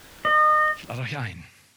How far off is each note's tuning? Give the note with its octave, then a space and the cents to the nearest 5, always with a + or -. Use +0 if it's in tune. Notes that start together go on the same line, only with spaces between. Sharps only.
D#5 -30